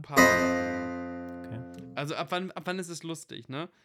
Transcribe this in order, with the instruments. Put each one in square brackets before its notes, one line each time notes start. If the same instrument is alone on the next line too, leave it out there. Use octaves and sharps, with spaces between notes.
[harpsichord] F2 C5 D#5 B5